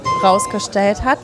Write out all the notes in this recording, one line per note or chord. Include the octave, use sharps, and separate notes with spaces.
C6